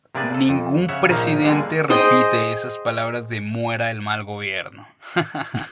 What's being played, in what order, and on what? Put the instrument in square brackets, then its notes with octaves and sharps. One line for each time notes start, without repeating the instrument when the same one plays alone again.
[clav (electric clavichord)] C3 A#3 D4 G#4 B4 D5
A4
F2
C#3 C#5 E5 F#5
A#1 A#2 A#3 D#4 F5
D3 G3 G#3 A#3 G#4
[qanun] G#4 C5 D#5 G5